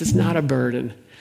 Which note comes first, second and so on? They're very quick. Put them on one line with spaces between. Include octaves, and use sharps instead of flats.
A3 D4 A#2 G3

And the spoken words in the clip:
it's not a burden.